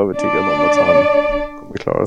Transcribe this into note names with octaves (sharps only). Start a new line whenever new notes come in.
D4 D5